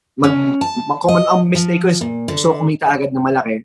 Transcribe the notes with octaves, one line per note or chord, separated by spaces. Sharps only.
C#4
A5
D#5
F3
A#2
D3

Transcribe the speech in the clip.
mag, mag common ang mistake ko is gusto ko kumita agad ng malaki.